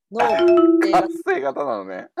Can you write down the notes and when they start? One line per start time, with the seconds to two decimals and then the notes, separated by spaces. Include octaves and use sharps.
0.20 G#5
0.30 E5
0.39 F4
0.48 E5
0.57 E4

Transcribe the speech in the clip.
脳活性ー、型活性型なのね。